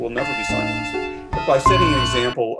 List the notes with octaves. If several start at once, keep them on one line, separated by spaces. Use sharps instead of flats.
F5 A5 A6
A1 D4 D#4 D#5
F#4 G#4
E3 D#5 E5 A5 F6
A#1 F#2 A3 C6 F#6